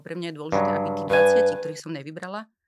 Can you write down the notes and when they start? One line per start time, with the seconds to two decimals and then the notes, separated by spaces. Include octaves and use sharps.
0.52 G2 C#3 F#3
1.10 G2 B4 G#5